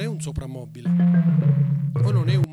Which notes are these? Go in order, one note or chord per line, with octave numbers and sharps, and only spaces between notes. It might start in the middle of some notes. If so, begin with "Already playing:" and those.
Already playing: D#3
F3
F3
E3
D3
C#3
A#2
B2
C#3